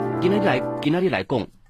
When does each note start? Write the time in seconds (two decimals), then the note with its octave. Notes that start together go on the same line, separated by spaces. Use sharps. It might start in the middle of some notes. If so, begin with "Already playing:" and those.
Already playing: B2 A3 D4 F4 G4
0.12 E4
0.33 D4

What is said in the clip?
那里来，给那里来供，